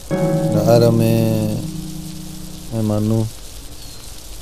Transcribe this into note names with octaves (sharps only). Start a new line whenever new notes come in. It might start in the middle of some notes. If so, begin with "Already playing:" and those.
D#3 E3 F#3 A3 C#5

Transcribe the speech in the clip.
atre na arame e manu